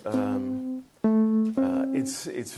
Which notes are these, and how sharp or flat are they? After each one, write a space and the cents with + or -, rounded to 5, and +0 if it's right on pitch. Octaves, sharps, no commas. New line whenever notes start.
C4 -25
A3 -5
C4 +35